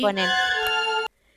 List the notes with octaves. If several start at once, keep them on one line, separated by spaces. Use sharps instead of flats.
C5 F#5 F#6 G#6 A6
A4 F6